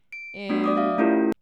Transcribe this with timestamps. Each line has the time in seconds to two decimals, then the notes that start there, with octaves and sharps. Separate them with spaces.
0.12 D7
0.49 A3 B3 D4 F#4
0.64 D5 D6 D#6
0.75 D5 E5 F5
0.98 A3 C#4 E4 F4 G4 A#4